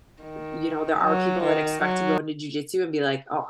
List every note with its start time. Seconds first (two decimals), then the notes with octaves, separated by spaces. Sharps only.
0.23 D#3
1.03 F#3
1.44 D#3
1.84 F#3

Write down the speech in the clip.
you know, there are people that expect to go into jujitsu and be like, oh,